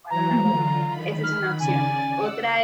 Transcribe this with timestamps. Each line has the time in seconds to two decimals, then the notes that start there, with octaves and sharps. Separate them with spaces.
0.10 E3 F#3 A#5
0.51 D3 F4
0.89 D#3 B5
1.24 F6
1.60 C#3 D5 G#5 A6
2.14 D5 F#5 E6